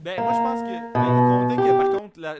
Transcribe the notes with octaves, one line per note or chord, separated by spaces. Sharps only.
A#3
B2
G4